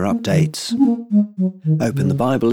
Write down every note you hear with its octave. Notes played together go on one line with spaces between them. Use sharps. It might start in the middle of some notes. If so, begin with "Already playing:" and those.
A#3
D#3
A#3
C#4
A#3
G#3
F#3
D#3
C#3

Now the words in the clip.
updates. Open the Bible